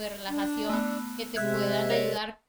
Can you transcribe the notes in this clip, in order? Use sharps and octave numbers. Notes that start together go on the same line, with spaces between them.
D4
A3 B3
C3 G#3 E5 E6 F#6 G#6
A#4 C#5 D5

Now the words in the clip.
de relajación que te puedan ayudar